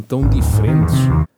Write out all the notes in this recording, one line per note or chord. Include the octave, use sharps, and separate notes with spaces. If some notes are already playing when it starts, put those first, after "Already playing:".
G#1
D1
G#2
D#3
E2
C3
D#2